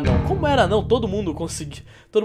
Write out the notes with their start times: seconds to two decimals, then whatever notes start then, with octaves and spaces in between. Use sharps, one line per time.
0.04 D1 G#1 F#2